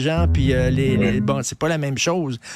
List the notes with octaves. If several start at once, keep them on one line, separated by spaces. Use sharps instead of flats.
E2
G#1
G#3